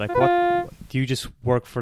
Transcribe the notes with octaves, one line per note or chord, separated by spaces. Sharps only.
F4
B4
F4